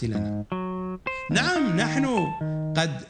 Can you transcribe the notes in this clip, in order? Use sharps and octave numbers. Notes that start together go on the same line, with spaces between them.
G#2
F#3
C5
D#2
D#4
D#3
A5
D#3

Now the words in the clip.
لنا. نعم نحن قد